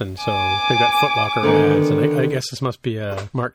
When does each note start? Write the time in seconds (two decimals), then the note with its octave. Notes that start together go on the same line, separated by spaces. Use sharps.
0.22 G#5 D6
1.43 D3 D#3 B3